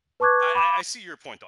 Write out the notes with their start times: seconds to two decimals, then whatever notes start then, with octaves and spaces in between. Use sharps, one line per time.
0.20 B4 A5 C#6 D6 F#6 G#6
0.55 B5 D6 E7